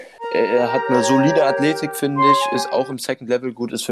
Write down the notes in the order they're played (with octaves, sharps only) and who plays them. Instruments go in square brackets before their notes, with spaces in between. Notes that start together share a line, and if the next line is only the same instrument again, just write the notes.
[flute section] A#4 A#5
G4
C#5
G4
A#4
G4
C#5 C6
G#5
G4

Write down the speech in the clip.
er hat eine solide Athletik, finde ich, ist auch im Second Level gut, ist für